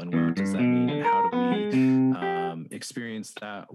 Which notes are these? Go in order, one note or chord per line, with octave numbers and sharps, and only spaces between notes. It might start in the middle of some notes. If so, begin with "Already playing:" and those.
E2
G2
B2
D3
A#4
B3
G#3
C3
G4